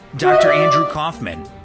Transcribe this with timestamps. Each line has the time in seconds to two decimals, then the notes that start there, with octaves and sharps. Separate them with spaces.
0.24 F#4
0.31 D#5
0.38 E5
0.44 D5